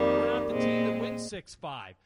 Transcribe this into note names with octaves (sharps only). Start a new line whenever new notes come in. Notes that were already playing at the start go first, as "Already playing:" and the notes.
Already playing: F2 D#3 G3 A#3
A#2 G#3 C4